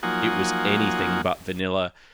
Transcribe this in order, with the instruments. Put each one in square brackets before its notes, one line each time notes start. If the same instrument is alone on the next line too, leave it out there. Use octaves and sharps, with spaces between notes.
[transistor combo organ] F3 F#3 A#3 D#4 F#5 G#5